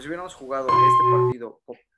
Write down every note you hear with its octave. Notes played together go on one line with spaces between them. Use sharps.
B2 C6
B2